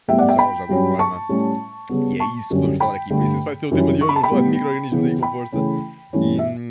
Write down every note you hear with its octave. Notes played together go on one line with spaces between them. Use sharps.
A2 G3 B3 E5 G5
D5 F#5
E5 G5
G5 B5
G2 F#3 C#4
A5 C#6
A2 G3 C#4
C#3 G3 B3
A5 C#6
F#2 D3 G3 C#4
G5 B5
G2 D3 A3
F#2 E3 G3 C#4
C#6
B5
A5
G5 B5
A2 G3 B3
C#3 E3 B3
G5 B5
C#3 E3 A3 C#4
G2 E3 A3 C#4
E5